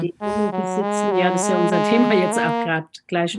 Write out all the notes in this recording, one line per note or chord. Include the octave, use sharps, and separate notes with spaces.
G#3
F#3
G#3
F#3
G#3
G#3
A#3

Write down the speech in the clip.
die im Homeoffice sitzen, ja, das ist ja unser Thema jetzt auch gerade gleich ein